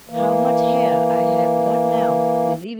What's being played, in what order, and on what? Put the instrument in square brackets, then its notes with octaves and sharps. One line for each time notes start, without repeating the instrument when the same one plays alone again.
[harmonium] E3 A#3